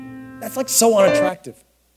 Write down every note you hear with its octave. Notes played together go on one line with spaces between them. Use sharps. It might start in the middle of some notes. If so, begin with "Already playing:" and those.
Already playing: C4
C5
D4 D5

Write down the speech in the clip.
That's like so unattractive.